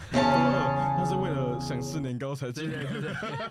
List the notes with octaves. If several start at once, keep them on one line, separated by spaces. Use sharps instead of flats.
E2 C#3 C#4 A5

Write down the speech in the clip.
多饿，他是为了想吃年糕才进来的。